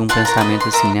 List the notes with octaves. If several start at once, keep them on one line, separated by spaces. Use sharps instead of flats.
F4 F#5 A5 C6
A#4 C#5 A#5
B4 D#5
C6
A#4 E5 A#5